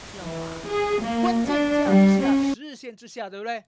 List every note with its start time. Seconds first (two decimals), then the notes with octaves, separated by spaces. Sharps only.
0.23 E3
0.67 G#4
1.02 A#3
1.48 D4
1.87 G3
2.22 C#4